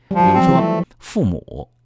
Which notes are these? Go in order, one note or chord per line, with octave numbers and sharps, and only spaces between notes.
F3 G3
F#3
C4
F3
E3
A3